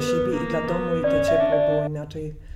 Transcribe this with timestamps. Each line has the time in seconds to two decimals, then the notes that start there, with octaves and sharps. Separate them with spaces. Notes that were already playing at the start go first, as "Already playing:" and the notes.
Already playing: B3 G4 A#4
0.08 B4
0.33 A#3
0.68 B3
1.04 C#4 D5
1.28 E5
1.40 D4
1.52 D5